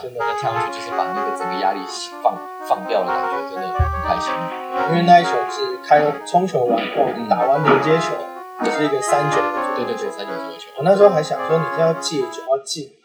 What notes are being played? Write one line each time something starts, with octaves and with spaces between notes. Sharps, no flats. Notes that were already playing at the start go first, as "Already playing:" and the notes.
G#4 A#4
F4
A4
C#4
F#4 G#4
C#4 G#4
F#4 A4
G#4
F4
D4
F#4
D#4
C4
F#4 A#4
A#4
C#4 B4
F#4 C#5
D5
G4 C#5
C#5
D#4 D5
C4 C#5
F#4
C#4 A#4
B4
F#4
G#4 A#4
F4
C#4
G#4
A4
G#4
D#4
B3
B3
G#4
D#4
C#4 A4
B4
G#4 A#4
D#5
F4 E5
C4
F#4
D#4 F#5
F5
G#4 E5
D#5
F4 E5
D4 D#5
C4 C#5
G#4
E4
C#4 B4
G#4
F4
C4 G#4
G#4
D5
F4 C#5
C#4
G#4
E4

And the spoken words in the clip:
哦真的真的那跳上去就是把那个整个压力放放掉的感觉，真的很开心。因为那一球是开冲球完后嗯打完连接球，是一个三九的组合对对对，三九左右球。我那时候还想说你是要借球要进